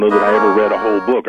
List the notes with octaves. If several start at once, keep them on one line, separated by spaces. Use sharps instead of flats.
A#3 B4 D#5
B4
C#4 A#4 C#5
F#4
A#3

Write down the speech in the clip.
know that I ever read a whole book.